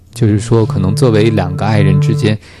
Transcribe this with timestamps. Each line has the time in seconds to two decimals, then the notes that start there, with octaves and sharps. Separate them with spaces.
0.13 A#2
0.65 D3
1.70 D3